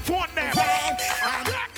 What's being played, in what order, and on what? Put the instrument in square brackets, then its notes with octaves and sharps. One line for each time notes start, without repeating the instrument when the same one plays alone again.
[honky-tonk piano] F#5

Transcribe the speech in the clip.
phone there. Take